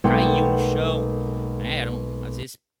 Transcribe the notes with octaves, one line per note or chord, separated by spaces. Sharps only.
B1 G#3 A#3 A4 F#5 G5